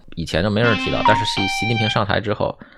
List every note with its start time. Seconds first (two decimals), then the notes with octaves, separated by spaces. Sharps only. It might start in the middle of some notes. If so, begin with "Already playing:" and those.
0.64 C4
1.05 A#5
1.38 G5